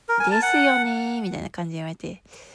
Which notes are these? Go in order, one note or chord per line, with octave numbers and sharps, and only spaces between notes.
A#4
G#5
A5
F#5